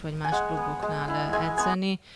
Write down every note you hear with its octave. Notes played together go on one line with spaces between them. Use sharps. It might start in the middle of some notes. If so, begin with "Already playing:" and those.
G#5
G#3 F#5
B3
G#3
E4
G#3 G#5
B3 G#5